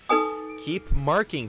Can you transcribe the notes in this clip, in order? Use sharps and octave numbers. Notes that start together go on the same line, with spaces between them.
D#4 A4 B4 G#5 D#6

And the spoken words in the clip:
Keep marking